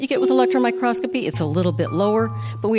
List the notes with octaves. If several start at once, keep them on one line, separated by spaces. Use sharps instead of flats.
F#4
A2
D6
A2